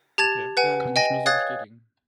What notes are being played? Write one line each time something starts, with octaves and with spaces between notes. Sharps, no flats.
G4 A5 G#6 A6 E7
B4 F#5 G#5
D#5 G5 G#5 A#6
C#5 F5 D#6 F#6 G#6 A6